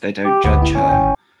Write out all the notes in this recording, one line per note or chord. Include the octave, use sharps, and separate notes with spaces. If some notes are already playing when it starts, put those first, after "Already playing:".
G4
G1 D2 B3
E4
C#4
G#1 G5